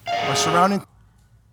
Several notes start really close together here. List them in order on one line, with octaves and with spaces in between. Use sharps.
F5 D5 F#5 G#4